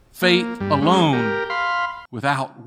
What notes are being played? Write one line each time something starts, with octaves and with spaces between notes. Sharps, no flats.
A#3
G2 G3
G#3 C#4
G4 A#4
F5 B5 C6